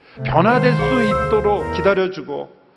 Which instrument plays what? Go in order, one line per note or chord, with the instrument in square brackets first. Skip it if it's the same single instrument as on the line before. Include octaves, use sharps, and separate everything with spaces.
[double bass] C3 A3
[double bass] D#3 G#3 [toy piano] B4 F#5 [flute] C5
[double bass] B1 [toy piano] G#4 F5 B5
[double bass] D2 [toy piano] E6
[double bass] E2 [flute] A#4